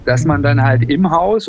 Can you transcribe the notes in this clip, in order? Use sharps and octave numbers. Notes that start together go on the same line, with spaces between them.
B2
D#3
G2
A#2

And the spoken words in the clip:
dass man dann halt im Haus